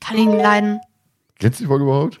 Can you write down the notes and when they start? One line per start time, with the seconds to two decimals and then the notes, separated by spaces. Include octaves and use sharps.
0.14 A4
0.20 A#5
0.26 D#5
0.33 A4
0.39 F#5